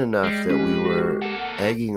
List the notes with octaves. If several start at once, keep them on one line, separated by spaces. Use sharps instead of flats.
G3 G#3
C#4 G4 B4
F#4
A#3 A4 F#5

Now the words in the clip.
enough that we were egging